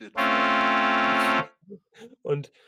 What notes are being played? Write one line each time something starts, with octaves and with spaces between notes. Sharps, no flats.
A3 C4 C#4 F4